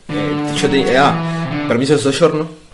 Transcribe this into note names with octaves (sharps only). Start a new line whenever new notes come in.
D3
F#3
F#3
E3
C3
D3